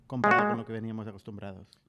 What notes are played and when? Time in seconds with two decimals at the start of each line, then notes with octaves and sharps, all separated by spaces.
0.24 G#3
0.31 F#4
0.39 G#3